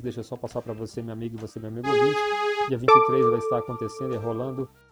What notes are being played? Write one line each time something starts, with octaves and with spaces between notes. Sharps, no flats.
G#4
A4 D6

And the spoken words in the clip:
Deixa eu só passar para você, meu amigo, e você, meu amigo ouvinte. Dia 23 vai estar acontecendo e rolando.